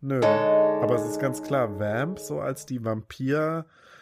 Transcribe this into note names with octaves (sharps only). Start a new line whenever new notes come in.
D3 G#3 D#4 A4 C#5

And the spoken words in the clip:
Nö. Aber es ist ganz klar, Vamp so als die Vampir